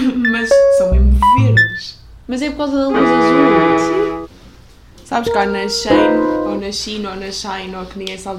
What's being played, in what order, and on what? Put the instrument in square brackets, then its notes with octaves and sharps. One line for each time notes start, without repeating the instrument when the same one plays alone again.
[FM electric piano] A6
C#5
B1
B5
A2
A6
[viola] E3 G#4
[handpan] A#4
D#4 F4 B4 C5